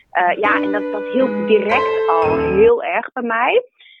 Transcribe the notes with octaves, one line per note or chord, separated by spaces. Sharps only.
D4 B4
B4
G#3
A4 C5 B6
D#1 D#7